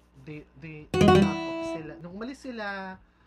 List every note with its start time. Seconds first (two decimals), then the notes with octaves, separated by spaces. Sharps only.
0.94 F#4
1.01 G#3
1.08 F#4
1.15 G3
1.22 E4